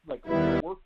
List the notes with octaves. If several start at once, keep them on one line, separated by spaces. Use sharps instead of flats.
D#2 D#3 G3 B3 E4